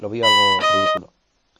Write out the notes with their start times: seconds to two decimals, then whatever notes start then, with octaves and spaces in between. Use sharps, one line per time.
0.23 B5
0.61 D#5